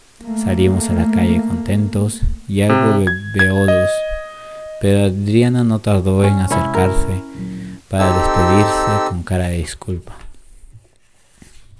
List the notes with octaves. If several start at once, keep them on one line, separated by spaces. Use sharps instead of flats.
A3 A#3
C3
G#6
G#6
D#5
G#2 C#4
C3 G#3 C#4 E4
A#4
D1 A#1 F#3
C4 D#4 G4 A4 E6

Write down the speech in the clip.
Salimos a la calle contentos y algo beodos, pero Adriana no tardó en acercarse para despedirse con cara de disculpa.